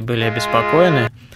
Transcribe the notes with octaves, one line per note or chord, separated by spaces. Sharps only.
G#3 F4